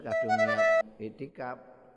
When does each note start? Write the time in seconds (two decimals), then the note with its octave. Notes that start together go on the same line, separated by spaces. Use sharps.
0.10 E5
0.28 F#5
0.37 E5
0.47 D5
0.56 E5